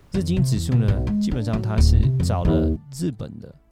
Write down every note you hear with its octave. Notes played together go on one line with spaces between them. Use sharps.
F2
C3
E2
B2
B1
G#3
D4
F#3
D1
C3
F2
D#2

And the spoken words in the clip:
日经指数呢，基本上它是找了日本的。